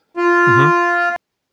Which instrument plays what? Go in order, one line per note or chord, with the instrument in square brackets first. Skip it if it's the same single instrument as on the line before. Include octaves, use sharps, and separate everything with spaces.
[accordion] F4